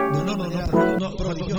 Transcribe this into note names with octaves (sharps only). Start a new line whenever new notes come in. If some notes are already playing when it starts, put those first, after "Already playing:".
Already playing: A3 C#4 G4 C#5
F#3 A3 E4 B4